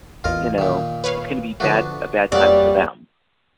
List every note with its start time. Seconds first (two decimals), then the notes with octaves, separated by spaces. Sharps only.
0.24 A1 E2 F4 A#4 D#5
0.58 A#2 D#3
1.04 B4 C#5 F5
1.60 D3 F3 A3 B3 D4 F#4
2.32 F2 F#3 G3 A#3 B3 D5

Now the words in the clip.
you know, it's going to be bad a bad time for them.